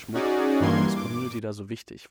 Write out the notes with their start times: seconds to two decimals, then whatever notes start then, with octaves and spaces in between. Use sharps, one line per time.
0.14 C#4 D#4 F#4 G#4 D5
0.60 G2 E3 A#3 C6 G#6
0.96 D6